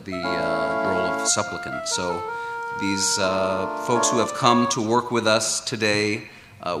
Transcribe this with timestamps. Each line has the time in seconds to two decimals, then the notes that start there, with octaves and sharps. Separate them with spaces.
0.12 E5
0.23 A3 C#4 E4 F5
1.72 E5
1.91 A#4
2.09 A4
2.28 A#4
3.21 A3 D4 F4
3.95 C#5
4.20 D5
4.45 C#5